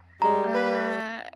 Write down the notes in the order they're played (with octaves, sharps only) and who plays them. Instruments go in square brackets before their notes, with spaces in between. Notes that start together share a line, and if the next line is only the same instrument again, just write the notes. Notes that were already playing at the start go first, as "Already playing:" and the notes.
[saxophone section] F#2 G#3 [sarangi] G3 [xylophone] A#5
[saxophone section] B4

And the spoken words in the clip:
Eh,